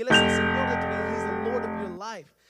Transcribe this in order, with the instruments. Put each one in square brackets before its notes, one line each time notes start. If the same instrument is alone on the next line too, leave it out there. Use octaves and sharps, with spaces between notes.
[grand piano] F1 G6 F7